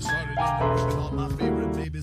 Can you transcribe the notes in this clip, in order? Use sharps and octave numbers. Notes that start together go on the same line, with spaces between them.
A5 G#6
F5 G5 G#5 A#5 D6
E1 A4 B4 E5 A#5 C6
C#3
G3 A3 A#3 E4 F#4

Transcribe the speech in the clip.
started in the whipping on my favorite baby